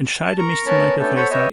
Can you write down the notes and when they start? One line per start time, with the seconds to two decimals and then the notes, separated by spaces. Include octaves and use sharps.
0.25 A5
0.38 A#4 A#5 C#6
0.66 B3 C#4 A#4 C#5 A5 B5
0.99 A3 B3 C#4 D4 G4 A4
1.16 A4 C5 C#5 F#5 B5 C#6
1.30 B3 G4 C#5 D#5 E5